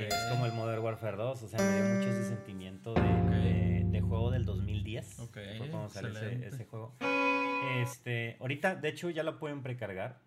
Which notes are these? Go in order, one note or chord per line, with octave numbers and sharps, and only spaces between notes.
F5
G3
C#2 G2 A#2 F3
C#4 B4